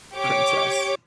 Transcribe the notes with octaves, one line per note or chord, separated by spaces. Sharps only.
G4 C#5 D6